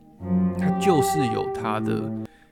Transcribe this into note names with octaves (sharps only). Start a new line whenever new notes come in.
F#2 F3
G4
A2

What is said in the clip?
它就是有它的